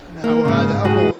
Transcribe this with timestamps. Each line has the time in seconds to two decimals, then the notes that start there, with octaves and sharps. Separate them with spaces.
0.24 A#3
0.45 G#2 C#3
0.85 G#2 F#4 G#4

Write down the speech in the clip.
نعم وهذا أخو